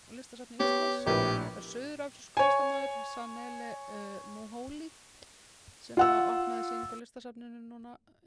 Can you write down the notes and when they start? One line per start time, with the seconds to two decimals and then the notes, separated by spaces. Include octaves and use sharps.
0.60 B3 G4 C#5
1.07 A#1 A2 G4 B4
2.37 C#5 G#5
5.97 F4 F#5 E6